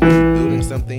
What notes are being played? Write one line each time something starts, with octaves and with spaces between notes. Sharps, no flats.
E3